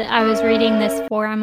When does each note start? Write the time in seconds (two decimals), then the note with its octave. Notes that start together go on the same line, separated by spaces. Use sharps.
0.19 C#4 A#4 E5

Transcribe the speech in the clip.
I was reading this forum